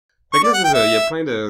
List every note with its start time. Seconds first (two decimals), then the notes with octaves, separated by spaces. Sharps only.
0.33 C#6
0.44 D5
0.54 F#5
0.64 G5
0.75 E5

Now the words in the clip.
Fait que là, c'est ça. Il y a plein de,